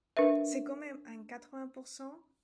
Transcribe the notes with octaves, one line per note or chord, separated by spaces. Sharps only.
D4 A#4 B4 E5